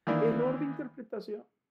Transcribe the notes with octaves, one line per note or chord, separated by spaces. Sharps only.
D#3 E3 A#3 D4 E4